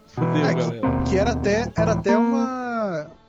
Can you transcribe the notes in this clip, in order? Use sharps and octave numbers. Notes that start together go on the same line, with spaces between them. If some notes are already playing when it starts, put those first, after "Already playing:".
B2 E3
D#2 B2 A#3 C4
D#1
C#2 A2 E3
A#3